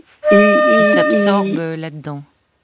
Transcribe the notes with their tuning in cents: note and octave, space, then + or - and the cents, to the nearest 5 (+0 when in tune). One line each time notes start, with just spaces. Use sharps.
D#5 -40